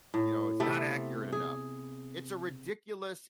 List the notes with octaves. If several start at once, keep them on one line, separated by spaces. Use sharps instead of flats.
A2
C3 A3 B3 C4
G#4